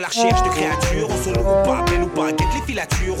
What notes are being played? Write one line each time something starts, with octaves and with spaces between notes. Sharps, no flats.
A#3
F#4
D#3
C5
D#3
B2
A#2
G3
C4
F4
D#3
A#5